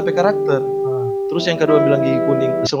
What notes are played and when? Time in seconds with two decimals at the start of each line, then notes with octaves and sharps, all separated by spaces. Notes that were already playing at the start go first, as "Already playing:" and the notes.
Already playing: E2 D3 G3 G4
1.38 E2 E3 G3 E4
1.67 E4
1.98 E4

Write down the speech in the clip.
pe karakter. Ah. terus yang kedua bilang gigi kuning. Asal